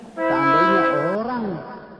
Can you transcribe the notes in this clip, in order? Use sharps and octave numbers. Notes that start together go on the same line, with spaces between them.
E4 C5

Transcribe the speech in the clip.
seandainya orang,